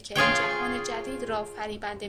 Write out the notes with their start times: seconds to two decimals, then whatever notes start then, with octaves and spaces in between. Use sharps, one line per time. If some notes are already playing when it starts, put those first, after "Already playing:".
0.15 F4 G#4 C#5 G5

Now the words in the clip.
که این جهان جدید را فریبنده